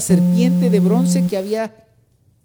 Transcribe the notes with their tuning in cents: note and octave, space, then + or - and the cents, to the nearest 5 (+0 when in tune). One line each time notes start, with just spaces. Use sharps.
F3 +30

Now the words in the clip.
serpiente de bronce que había